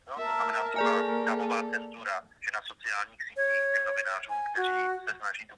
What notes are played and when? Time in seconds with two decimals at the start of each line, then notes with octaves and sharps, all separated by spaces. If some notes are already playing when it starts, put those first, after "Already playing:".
0.17 A#4 E5 A5
0.76 A#3 G#4 A4 D5 G#5
3.37 C#5
4.29 G#5
4.57 F#4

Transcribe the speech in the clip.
Jo? To znamená třeba davová cenzura, že na sociálních sítích těm novinářům, kteří se snaží tu